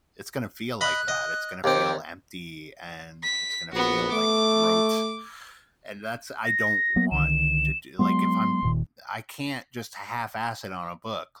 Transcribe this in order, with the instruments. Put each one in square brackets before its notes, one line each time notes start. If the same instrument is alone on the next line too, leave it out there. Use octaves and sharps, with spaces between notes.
[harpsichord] D#5 B5 [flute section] F#6
[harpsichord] D#5
[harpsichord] D#2 C4 [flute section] G5 D6
[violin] B6
[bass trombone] A#1 [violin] B3 F#4
[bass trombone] A3 [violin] D6
[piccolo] A#6
[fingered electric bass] F#3 A#3 B3
[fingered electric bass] C2 D3 D#3 [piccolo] E7
[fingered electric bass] F#3 G#3 B3 [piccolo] C6
[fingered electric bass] D#1 A#2 D#3